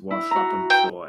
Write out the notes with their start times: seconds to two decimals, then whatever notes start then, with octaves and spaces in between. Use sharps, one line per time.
0.11 E4
0.31 F#4 A#5
0.70 G5